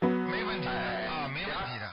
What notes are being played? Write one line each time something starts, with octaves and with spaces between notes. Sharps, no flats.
F#3 B3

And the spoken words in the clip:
没问题的、哎啊，没问题的。